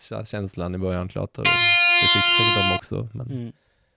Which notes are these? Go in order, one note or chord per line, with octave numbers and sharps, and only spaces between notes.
F4